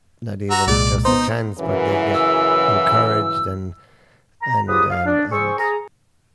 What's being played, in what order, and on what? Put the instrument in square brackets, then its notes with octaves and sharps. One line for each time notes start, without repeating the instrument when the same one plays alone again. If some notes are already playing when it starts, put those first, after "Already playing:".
[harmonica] F#4 A#5 E6
[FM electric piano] C2 A#2 G#3 [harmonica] D5
[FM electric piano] B3 C5 [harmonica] D#4
[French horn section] F#2 C#3 E3
[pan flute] E6
[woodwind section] A#5
C#2 G#2 F4 G4 B4 D#6
F5
D4
G#4 C5 C#6 E6
G#4 A#5